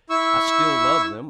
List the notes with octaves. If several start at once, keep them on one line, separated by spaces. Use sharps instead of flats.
E4 C#6 E6